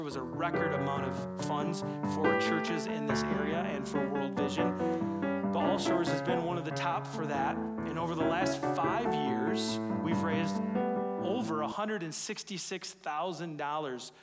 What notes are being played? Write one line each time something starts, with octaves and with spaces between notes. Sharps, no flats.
E2
D3
F#2 G4 B4
C#3
F#2
F#2
D3
G3
D3
G2
A2 G4 B4
A3
A3
A3
D2
G3
D2
G3
G3 C#4
G3 C#4
F#2 B3 D4
F#2 B3 D4
E3 B3
G2
G3 C#4
G2
D4
C#2 C#4
C#2 C#4 E4
C#3 C#4
C#2 B3
C#3
C#3
C#3
A3
E2
A3
E2
E2
D2 C#4 E4
C#3 C#4 E4
C#3 D4 F#4
D2 E4 G4
A3 F#4 A4
A2
A3
A2
G2
G2
G2
A3
G3 B3
G3
A2
A2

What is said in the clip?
was a record amount of funds for churches in this area and for World Vision. But All Shores has been one of the top for that. And over the last five years, we've raised over $166,000